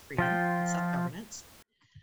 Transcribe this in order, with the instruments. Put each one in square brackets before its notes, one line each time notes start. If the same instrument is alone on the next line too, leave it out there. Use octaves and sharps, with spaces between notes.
[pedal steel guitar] F3 F4 G5